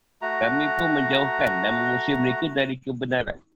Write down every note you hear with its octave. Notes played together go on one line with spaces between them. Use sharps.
A3 F#4 A#5